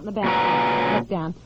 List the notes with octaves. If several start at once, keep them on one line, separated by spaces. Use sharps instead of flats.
A#2 C#3 C#4 F#4 B4 A#5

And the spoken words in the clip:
in the balcony. Look down.